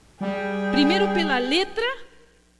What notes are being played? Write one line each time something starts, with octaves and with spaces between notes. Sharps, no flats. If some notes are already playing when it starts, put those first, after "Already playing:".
G3 G#4 G5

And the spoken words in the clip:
Primeiro pela letra,